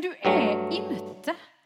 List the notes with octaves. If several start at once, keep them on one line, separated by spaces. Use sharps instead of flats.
G2 F#3 A3